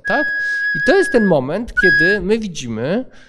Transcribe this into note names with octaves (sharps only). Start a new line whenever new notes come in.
G#6
F#6
G#6